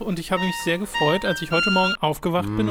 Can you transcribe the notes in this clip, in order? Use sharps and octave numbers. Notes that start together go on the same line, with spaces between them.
A#5
A#5
G6
F6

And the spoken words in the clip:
Und ich habe mich sehr gefreut, als ich heute Morgen aufgewacht bin Mm.